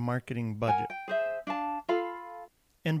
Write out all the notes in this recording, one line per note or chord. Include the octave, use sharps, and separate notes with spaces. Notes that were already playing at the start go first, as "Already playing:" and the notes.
A#4 F#5 G#5
G5
G#4 C5 E5
D4 F5 A5
F4 A4 F5 B5